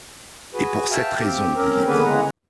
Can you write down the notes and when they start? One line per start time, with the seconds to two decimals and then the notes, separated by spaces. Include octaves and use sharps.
0.54 F#4 G#4 B4
0.91 E5 F5 G5 A5
1.21 C4 G4
1.56 C4 C#4 A#4
1.87 D3 D#3 A#3 B3 G#4 B4
2.05 C#3 E3 G#3 G#4 F#5 A#5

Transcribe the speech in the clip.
Et pour cette raison, dit Libby,